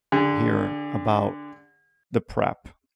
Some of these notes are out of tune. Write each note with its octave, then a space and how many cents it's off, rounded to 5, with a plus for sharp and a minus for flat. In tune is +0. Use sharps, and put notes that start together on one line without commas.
D3 +0 G#4 -45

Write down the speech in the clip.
here about the prep